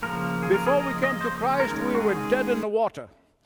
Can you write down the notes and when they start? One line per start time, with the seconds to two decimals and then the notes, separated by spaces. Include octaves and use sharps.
0.02 C#3 F3 A#3 A#4
0.43 G#4
0.54 A#4
0.66 G#4
0.81 D#5
1.04 D#5
1.21 C5
1.60 D#3 G#3 C#4 A#4
1.95 F#4
2.00 G#4